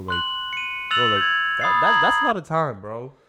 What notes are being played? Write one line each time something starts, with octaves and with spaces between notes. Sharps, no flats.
C6 F#6 F#7
C#7 D#7
E6 F#6 A6 F7 F#7
G6 G#6
B5 D#6 A6 C7
A#5 D#6 G#6 F#7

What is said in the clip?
Like, bro, like that that's that's a lot of time, bro.